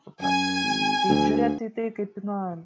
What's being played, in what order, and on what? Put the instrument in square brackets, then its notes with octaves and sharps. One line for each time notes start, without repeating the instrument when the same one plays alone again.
[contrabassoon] F#2 [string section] G#5
[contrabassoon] G#1
D2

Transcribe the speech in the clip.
suprasti. Tai žiūrėti į tai kaip, na,